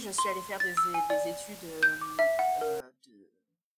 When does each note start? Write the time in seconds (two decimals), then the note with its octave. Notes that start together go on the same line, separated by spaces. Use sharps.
0.18 C6
0.60 A6
0.77 E6
0.94 G#5
1.10 D5
1.83 G6
2.01 D6
2.19 E5
2.39 F#5
2.61 A#4